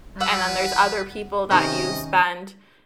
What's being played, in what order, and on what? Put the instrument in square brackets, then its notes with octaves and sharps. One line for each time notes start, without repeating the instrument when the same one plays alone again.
[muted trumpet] B4 [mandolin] F#5 E6
[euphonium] C3 [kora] D#3 C#4 [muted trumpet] D#5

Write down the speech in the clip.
And then there's mm-hmm. other people that you spend